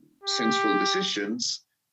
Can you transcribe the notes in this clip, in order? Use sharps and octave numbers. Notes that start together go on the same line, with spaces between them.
G4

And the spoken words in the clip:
sensible decisions